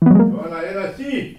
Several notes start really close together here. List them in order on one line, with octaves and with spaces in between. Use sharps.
E3 B3 F#3 G#3 A#3